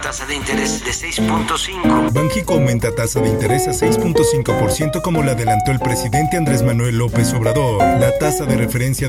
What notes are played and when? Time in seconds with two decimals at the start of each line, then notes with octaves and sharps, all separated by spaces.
0.51 D#3 A3 C4
1.18 A2 F3 A3
1.83 C3 D#3 A#3 D#4
2.16 C5
2.49 A#2 F#3 A#3 C#5
2.83 A#4
3.16 C3 F3 A#3 C#4 A4
3.45 A4
3.49 F#4
3.82 A2 F#3 A#3 A4
4.15 A#4
4.49 C3 D#3 F#3 C5
4.81 D#5
5.14 C3 D#3 A#3 F5
5.47 F#5
5.80 C3 F#3 C4 A5
6.14 F#5
6.46 A#2 F#3 A#3 C#4
7.13 A#2 F3 C4
7.46 D#5
7.79 C#3 F#3 C4 F5
8.01 C#5
8.23 F#4
8.45 C#3 F3 A3 C4